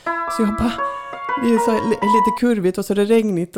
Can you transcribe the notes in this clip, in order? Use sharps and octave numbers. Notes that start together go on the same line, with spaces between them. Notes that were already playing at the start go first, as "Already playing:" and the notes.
E4
D6
F5
C#5
F5
B4
A#4
B5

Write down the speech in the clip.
Så jag bara det är så lite kurvigt och så är det regnigt.